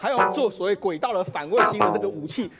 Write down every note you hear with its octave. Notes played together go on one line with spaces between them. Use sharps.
F#3 G3 G#4 A4 B4
G#3 A3 B3 E4 F4
G#2 E3